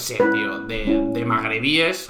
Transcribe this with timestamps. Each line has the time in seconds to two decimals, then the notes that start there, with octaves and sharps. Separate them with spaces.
0.20 G#3 C#4 E4 B4
0.85 G#3 C#4 E4